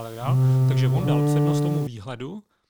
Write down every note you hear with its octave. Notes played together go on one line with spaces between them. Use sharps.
C3
D3